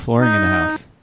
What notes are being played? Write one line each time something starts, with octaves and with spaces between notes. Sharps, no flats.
D#4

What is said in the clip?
flooring in the house.